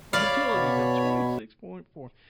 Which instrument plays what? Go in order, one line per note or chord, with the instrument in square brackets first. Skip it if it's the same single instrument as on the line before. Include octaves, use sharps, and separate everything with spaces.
[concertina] C#5 B5 [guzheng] D5 F5
[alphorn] B2